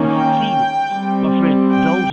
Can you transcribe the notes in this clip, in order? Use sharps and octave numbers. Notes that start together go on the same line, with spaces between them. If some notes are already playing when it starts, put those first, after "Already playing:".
Already playing: D#3 A#3 C#4
G5
G3 C4
G5